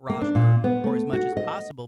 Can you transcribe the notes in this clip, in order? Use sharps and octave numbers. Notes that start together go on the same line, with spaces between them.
A#3
D4
A#2
B3
A3
F#4
D#5